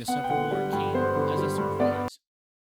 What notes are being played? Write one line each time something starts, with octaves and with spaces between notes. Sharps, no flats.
B3 F#5
G5
D3 F#5
G3 F#5
G2 G5
B3 C5
D3
G3
G2
B3 D5